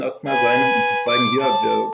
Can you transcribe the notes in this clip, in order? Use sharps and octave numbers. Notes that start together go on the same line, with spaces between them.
B4 G#5
D6
A5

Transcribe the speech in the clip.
erstmal sein, um zu zeigen, hier, wir